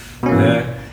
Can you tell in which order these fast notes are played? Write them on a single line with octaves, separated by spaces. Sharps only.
B2 C#4 A#3 E3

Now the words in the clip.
né?